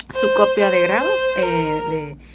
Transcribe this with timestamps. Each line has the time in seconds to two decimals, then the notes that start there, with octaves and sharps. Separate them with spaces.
0.15 C5
0.58 C5
0.99 C5
1.42 A#4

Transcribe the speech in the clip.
su copia de grado, eh, de,